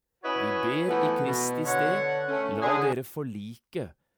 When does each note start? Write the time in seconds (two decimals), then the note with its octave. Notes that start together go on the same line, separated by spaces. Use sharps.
0.24 C#4 E4 F#4 B4 C#5 D#5
0.88 E3 F3 A3 B3
1.25 B2
1.65 D3 C#5 F#5
2.28 A3 C#4
2.62 D3 G#4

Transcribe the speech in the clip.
Vi ber i Kristi sted, la dere forlike